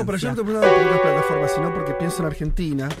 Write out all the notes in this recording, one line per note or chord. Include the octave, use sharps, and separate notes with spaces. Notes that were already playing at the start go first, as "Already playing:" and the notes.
F#4 G4 B4 C#5